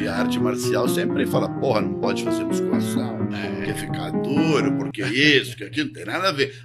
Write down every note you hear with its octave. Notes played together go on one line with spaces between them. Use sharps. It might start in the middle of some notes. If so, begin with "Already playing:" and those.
Already playing: E2 E3
B3
B2
B2
F3
G2
D#3
G3
F3
A#3
E4
F#3
A2
A2
G#2
G3
D#3
D#3
G#3
E3
C#3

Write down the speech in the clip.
E a arte marcial sempre fala, porra, não pode fazer musculação, É. porque fica duro, porque isso, porque aquilo, não tem nada a ver.